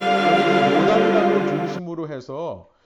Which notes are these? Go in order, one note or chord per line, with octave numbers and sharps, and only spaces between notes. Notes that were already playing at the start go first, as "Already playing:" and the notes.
Already playing: D3 G3 C4 F4 F5